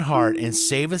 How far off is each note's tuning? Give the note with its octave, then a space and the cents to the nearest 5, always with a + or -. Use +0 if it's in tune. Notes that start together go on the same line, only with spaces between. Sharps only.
E4 -5